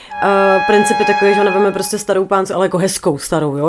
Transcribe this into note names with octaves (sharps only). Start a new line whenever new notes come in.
G3 G#5